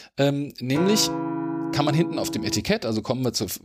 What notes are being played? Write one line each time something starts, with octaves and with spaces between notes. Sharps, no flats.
C#3 E3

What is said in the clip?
ähm, nämlich kann man hinten auf dem Etikett, also kommen wir zu,